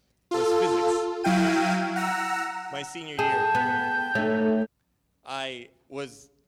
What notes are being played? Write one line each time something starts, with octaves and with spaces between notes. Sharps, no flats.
F4 A4
F#3 E4 F5 G5 D#7
F#5 A#5 E6
G#4 G5 A5
B3
A3 D#4 C#5